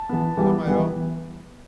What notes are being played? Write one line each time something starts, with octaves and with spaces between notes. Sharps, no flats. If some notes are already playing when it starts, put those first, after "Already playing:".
Already playing: A5
E3 B3
E3 G3 B3
E3 G3 B3